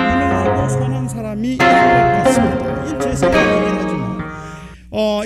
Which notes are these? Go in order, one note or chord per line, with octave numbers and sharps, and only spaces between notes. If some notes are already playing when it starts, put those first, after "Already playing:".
Already playing: F3 G#3 C4
F2
F#2
G#2
C3
C#3 F#3 C4 F4 G#4
D#3
C3
C3
C3
G#3
C4
A#3
D#3
C#3
C3
C#3
C#3
F3
F#3 A#3 D#4 G#4 C#5
D#3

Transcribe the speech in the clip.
유능하고 선한 사람이 있는 것 같습니다. 이건 제 생각이긴 하지만 어,